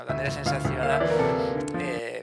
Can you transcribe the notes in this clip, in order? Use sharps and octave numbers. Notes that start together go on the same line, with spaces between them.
D2 E5
D2
D2 F5
D2
A#3 F5
E5
E3 D5
A#4
C3 A4
A#3
D3
F3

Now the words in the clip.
Oda, nire sensazioa da, e,